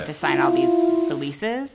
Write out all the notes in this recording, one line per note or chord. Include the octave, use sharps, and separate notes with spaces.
E4 F4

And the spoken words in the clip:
had to sign all these releases.